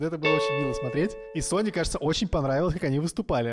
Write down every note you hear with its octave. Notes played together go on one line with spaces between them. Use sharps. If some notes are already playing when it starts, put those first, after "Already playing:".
A4 C#5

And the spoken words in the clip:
Это было очень мило смотреть. И Соне, кажется, очень понравилось, как они выступали.